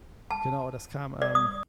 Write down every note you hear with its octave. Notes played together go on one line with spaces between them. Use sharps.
A5
D5
D#6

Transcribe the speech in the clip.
Genau, das kam, ähm,